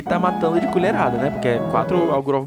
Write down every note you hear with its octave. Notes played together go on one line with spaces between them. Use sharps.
A#1 A#2 G#3 F#5
G#5
F#5
E5
F#5
C#2 B2 G#3 F#5
G#5
F#5
E5
D#5
G#1 F#2 C#3 E3 C#5
B4
G#4